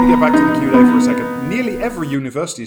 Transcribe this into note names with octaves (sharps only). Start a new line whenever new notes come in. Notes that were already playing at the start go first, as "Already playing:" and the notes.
Already playing: B3 A#5
D#4
B3